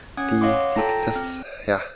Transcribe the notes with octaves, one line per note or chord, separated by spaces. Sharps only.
C#4 F#5 D#6 F#6 G#6
C#5 D#5 F5 F#5 C6 D6
F4 A4 G5 A5 A#5 A#6
C4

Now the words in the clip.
Die, die, das ist, ja,